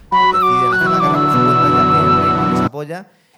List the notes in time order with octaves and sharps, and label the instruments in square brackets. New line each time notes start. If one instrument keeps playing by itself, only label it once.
[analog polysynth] F#3 F#4 [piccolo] B5
[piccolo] E6
D6
[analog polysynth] F#3 F#4
[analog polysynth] F#4 [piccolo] F#6
[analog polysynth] E3 E4
[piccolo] E6
[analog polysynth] D3 D4 [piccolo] D6
[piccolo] E6
[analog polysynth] B2 B3
F#2 F#3